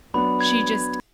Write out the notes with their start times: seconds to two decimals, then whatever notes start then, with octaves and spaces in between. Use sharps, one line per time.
0.14 F#3 B3 D4 F#4 B5
0.41 G#6